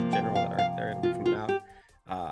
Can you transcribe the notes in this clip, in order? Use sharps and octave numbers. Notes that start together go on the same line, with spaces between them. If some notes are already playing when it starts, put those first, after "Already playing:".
Already playing: C3 F3 A#3
G5
F5
F5
F4
F4
G4